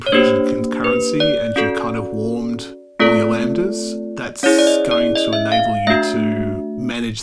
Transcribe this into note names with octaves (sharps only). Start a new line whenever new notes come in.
C#5
A#3 D4 G4 C5
B4
D5
C#4 F#4 A4
A3 C4 F4 A4 D5
C#4 E4 G#4 C#5
D5
D#5
D5
D#5
E5
F5
A3 D4 F#4 E5